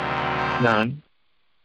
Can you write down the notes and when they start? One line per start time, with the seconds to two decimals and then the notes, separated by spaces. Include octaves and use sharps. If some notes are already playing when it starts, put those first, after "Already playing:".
Already playing: D2 C3 D#3 F#3
0.37 C5